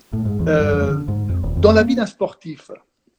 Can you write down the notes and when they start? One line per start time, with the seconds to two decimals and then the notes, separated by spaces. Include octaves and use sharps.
0.13 A2
0.26 G#2
0.40 E2
0.59 G2
0.73 F2
0.89 D3
1.08 G#2
1.29 F2
1.43 D#1
1.57 F2
1.80 A#3